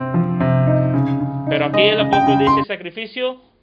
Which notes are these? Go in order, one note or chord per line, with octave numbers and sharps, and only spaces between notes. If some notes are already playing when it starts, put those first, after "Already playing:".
Already playing: C3 C4
F3
C3
D#4
C#3
C#3
D#4
G#3 D#5
C#3
G5
C#3
C6